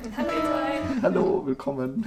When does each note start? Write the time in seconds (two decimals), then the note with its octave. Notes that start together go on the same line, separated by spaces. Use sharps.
0.20 D4
0.29 E4
0.37 D#4
0.45 D4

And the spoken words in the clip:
Hallo ihr zwei. Hallo, willkommen.